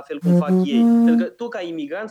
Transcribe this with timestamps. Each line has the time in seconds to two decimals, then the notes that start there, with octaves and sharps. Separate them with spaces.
0.23 F3
0.47 F#3
0.70 A#3